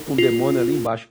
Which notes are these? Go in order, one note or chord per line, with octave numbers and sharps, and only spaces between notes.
F4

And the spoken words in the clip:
com o demônio ali embaixo.